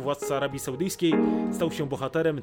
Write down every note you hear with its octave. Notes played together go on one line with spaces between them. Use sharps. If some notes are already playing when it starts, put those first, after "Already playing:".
G#4
G3 A#3 D#4 G#4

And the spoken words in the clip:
władca Arabii Saudyjskiej stał się bohaterem